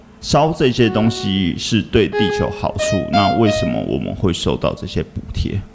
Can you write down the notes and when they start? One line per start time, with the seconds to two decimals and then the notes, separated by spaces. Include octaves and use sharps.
0.80 F#4
2.13 G#4
2.79 D#5
3.13 F5
3.46 D#5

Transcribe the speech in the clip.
烧这些东西是对地球好处，那为什么我们会受到这些补贴？